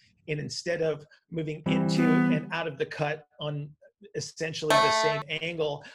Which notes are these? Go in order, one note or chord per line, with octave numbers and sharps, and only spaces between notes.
E3 G3 C4
B3
A3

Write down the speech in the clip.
and instead of moving into and out of the cut on essentially the same angle.